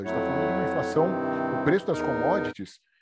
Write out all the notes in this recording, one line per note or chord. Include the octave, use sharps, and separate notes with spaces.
F2 F#3 A3 E4 C#5 F#5
G2 C3 D#3 C4 D#4 E4
E2 D#4 A#4